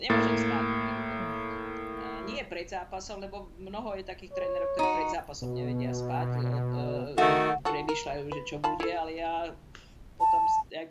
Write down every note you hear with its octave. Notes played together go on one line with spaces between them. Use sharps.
A2 A#3 A6
C#5
D#4 F#4
B2
D#3 A3 F#4
F4 F#4 A4
A#4
B4
F4 A5 B5
E4 A4
A5